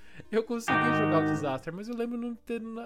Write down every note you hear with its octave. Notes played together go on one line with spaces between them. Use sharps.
G#2 D#3 D#4 F#4 G4